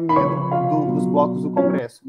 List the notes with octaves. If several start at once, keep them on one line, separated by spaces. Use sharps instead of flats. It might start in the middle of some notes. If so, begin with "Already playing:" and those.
B5
C#3 F3 C#5 C#6
F4 F5
B2 F#3
B2 F#3 C#4 C#5